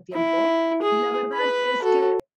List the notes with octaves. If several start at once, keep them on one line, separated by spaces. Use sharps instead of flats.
E4
G#4
B4 B5
F#4 A4